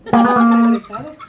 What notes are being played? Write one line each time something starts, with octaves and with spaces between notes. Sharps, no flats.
A#3
B3
A#3